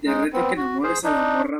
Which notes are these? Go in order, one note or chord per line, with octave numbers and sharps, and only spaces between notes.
G#3 D#4
B3 C4
F#4
G#4 C5
D4 D#4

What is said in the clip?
te reto a que enamores a la morra